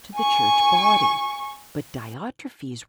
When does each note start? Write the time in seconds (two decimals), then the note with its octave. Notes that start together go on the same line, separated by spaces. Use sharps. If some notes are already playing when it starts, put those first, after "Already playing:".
0.15 G#5 C#6